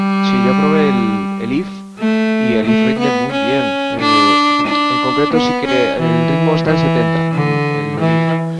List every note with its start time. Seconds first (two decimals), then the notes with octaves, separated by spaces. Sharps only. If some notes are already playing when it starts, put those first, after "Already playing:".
Already playing: G3
1.99 A3
2.65 A3
2.99 B3
3.33 C#4
3.99 D4
4.67 D4
5.33 B3
5.67 C#4
6.00 E3
6.67 E3
7.33 D3
8.00 E3